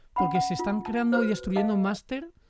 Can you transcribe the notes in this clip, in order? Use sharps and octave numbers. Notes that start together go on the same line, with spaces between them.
C#4 F#5 B5
F#5
F4
A5
F#4 B4 C5
G#4 D#5 F5 A5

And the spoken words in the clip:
Porque se están creando y destruyendo máster